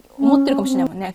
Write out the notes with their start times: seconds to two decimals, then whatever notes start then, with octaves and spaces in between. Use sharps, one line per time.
0.18 C#4
0.60 C4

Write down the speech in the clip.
思ってるかもしれないもんね。